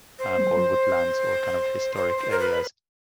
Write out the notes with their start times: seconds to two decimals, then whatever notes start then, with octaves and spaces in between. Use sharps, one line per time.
0.19 C5
1.96 C5
2.18 C5
2.31 A#4
2.40 B4